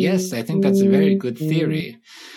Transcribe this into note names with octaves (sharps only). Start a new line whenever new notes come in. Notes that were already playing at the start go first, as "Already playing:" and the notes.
Already playing: F#3
G3
D#3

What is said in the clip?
Yes, I think that's a very good theory.